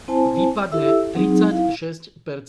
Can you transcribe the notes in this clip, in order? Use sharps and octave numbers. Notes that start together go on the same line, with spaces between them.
C4 E4 C5 G#5 A5
E4 G4 A4 E5 E6
F#3 C4 D#4 G#4
E4 F5